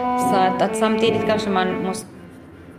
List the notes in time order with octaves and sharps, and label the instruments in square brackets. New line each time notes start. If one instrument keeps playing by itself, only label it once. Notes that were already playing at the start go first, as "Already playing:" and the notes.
Already playing: [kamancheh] B3
[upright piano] F#1 F#2 F3
[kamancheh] A3
[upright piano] A1 G#2 F3 G#3
[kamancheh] A3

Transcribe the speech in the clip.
Så att, att samtidigt kanske man måste